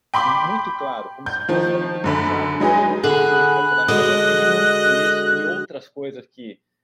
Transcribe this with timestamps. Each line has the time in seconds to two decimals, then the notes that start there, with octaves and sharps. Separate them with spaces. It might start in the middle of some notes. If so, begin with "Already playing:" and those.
0.14 G5 B5 C6 D6
1.26 G6
1.49 D#3 F3
2.04 F#2 D3 B5
2.60 F#3 G#3 D#4 G#4 B4
3.03 D3 G#4 F#5 B5 F#6
3.88 D3 G#3 F#4 D#5